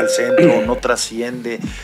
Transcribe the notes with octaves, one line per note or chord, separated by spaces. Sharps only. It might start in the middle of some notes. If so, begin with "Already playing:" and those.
Already playing: C5 F6 G6
C5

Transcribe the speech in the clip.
el centro, no trasciende